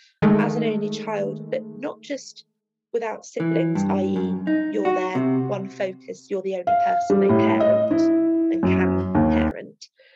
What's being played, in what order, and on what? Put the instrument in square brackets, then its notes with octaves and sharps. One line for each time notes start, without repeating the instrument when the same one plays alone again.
[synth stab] D#3 G#3 A3
[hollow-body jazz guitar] E3
G2
F#2
D#4
F#4
C3
[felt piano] F5
G3
A2
D#5
E4
F#2
D#2